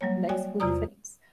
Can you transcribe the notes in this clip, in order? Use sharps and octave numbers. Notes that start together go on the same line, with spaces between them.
F#3 G3 A#3 C#5
F#4 C#5 D5 E5 G5 G#5
E2 C3 F4 D5 A#5 D#6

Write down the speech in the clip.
léxicos diferentes.